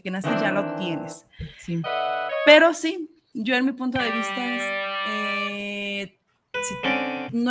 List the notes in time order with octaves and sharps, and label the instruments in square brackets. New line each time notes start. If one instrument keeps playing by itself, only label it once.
[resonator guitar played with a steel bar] D#3 E3 C4 D4
[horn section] D3 B4 D#5 E5 F#5
C#5 D#5
[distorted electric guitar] D5 G5
[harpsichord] B4
D3 C4 C#4 D5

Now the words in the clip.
que naces ya la obtienes. Sí. Pero sí, yo en mi punto de vista, eh, no